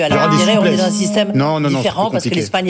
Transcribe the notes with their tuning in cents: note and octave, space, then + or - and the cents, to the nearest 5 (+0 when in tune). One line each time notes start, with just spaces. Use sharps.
G#3 +0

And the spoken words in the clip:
Alors on dirait on est dans un système Non, non, non, différent parce que l'Espagne